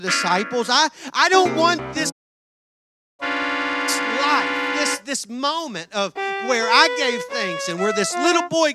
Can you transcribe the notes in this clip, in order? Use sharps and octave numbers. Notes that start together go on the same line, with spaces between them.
B3 C#4 D4 E4 B4 C#5
D4 E4
C3 A#3 G4 G#4 C7 D7
C2 G3
E3 C#4
C#4 D4 F4 B4
G4
B4
C#5
E5
F4